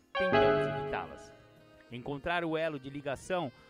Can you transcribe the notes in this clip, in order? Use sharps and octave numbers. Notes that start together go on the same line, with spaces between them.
C#5 G5
G1 G#4 E5 F#6